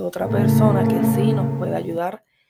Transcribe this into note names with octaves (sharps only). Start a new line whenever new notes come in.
A2 C#3 A3 A#3